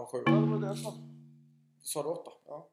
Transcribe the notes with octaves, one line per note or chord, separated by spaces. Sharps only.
D3 A#3 E4